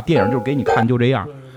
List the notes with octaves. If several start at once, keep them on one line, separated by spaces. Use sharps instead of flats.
B4 C5 G#5
A4 A#4 C#5 F#5 G5 A5